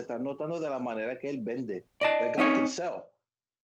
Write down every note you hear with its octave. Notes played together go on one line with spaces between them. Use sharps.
D5 D#5 A5
C4 C#4 D#4 C#5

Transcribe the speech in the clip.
está notando de la manera que él vende. The guy can sell.